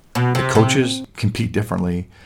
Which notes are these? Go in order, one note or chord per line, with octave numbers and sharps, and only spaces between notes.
B2
C3
C3